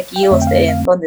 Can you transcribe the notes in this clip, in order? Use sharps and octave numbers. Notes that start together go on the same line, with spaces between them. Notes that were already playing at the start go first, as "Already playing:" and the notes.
G5
F5
F2 D3 A3 C4 E5
G5
F5
F5